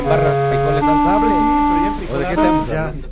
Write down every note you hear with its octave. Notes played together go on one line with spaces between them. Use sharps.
C#3
D4
D#4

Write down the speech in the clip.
embarra frijoles al sable. Pues sí, pero ya ¿O de enfrijoladas. qué estamos pues ya, hablando?